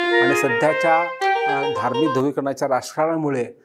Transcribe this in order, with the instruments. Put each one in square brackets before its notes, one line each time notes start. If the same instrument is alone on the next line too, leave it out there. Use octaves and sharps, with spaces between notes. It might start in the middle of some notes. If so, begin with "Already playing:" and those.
Already playing: [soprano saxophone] F4
[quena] A#4
G#4
A#4
C5
[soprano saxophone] G4 [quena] G5
[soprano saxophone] A#4
[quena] G5
[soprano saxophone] G#4
A#4
C5
A#4
C5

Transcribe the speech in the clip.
आणि सध्याच्या धार्मिक ध्रुवीकरणाच्या राजकारणामुळे